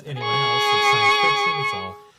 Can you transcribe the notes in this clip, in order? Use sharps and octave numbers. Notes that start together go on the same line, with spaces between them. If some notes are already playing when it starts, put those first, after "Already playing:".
G#4 C#6